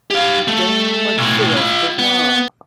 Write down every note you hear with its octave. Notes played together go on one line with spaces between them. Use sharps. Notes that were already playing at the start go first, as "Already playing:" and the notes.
G4 F5
A3 A4
B1 A2
F4 B5
B3